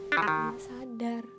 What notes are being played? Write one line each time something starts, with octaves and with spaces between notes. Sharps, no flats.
D4
E3
G#3
D#3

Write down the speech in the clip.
dia sadar.